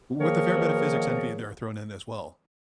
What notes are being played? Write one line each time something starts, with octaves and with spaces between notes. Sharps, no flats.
D#3 F3 A#3 G#4 A#4 C#5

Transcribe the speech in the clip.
With a fair bit of physics uh, envy in there thrown in as well.